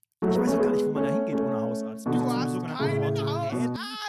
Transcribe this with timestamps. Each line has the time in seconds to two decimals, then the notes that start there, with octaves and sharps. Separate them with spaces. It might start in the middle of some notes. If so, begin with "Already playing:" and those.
0.22 F#3 A3
0.34 G#3 B3
0.47 A3 C#4
0.59 G#3 B3
0.95 A3 C#4
1.33 A3 C#4
2.06 B2 D3
2.79 A2 C#3
3.52 B2